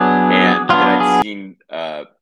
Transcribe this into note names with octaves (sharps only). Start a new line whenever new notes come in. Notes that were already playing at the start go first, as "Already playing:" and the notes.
Already playing: F#3 B3 D4 G#4
F#3 B3 D4 F4
G#4